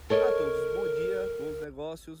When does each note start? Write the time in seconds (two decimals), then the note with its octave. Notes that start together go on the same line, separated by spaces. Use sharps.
0.10 A4 A#4 C#5 D#5